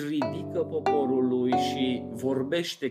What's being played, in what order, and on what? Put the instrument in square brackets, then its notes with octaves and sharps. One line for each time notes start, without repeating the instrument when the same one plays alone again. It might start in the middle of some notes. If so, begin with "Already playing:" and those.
[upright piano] G2 D3 G3 [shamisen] E4
[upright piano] G3 B3 E4 [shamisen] G4
[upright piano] F#2 C#3 F#3 B3 D4 [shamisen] F#4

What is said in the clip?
ridică poporul lui și vorbește